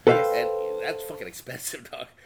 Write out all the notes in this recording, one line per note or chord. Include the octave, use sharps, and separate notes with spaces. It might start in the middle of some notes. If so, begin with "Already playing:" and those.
A4 B4 C5 E5 F5 G5